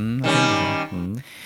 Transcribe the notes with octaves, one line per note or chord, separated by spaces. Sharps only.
D#3 G3 C#4